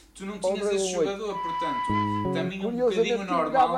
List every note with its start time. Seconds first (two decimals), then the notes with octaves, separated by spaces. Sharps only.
1.31 B5
1.89 G#2
2.25 C#3 F#3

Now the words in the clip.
Tu não tinhas esse jogador, portanto, também um bocadinho normal.